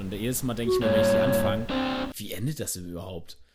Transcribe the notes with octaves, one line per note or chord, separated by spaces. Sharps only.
F#4
G2 A#2 C#5
C4 D4 C5